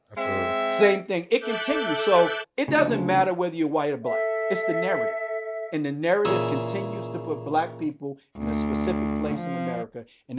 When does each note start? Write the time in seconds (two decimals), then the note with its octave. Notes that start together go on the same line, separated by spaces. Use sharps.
0.17 G#3 C4 E5
1.39 A4 E5 D6 F#6 G6
2.68 D2 C#3 F3
4.05 A4 E5
6.25 A#2 C#3 E3 G#4 E5 C#6
8.39 D2
9.35 F3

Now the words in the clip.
Absolutely. Same thing. It continues. So it doesn't matter whether you're white or black. It's the narrative. And the narrative continues to put black people in a specific place in America and